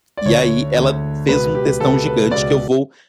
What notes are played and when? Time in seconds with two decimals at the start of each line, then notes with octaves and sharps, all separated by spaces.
0.17 D5
0.25 D2 D3 C#5
0.77 D2 D3
1.29 C#2 B2 B4
1.55 G4
1.80 C#2 B2 A4
2.06 B4
2.31 C#2 B2 D5